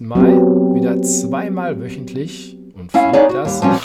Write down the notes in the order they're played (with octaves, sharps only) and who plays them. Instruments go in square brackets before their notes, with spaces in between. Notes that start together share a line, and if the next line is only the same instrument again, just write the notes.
[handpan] F#3 B3 C4 G4
[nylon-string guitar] C#4 E4 F5
B3 D#4 E4 G#4 C#5 D5
F#4
D#2 G3
F3 G3 C#4 F#4